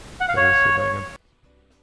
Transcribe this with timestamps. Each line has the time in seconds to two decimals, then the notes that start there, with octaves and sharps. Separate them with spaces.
0.21 F#5
0.29 F5
0.37 C#5